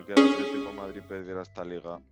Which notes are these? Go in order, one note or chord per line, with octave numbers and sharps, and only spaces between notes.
C#4 G#4